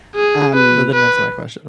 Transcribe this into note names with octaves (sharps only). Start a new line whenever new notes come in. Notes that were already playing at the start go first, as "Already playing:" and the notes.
G#4
B4
B4